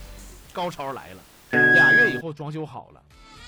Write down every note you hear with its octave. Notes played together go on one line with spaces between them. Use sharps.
B2 D3 G#6